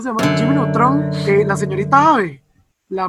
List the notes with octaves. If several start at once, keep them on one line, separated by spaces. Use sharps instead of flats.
F#2 D3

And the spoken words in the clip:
se llama? Jimmy Neutron, eh, la señorita Ave, la